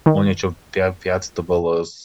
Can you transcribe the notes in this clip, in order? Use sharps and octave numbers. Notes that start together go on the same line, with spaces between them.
D#3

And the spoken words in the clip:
o niečo viac, viac to bol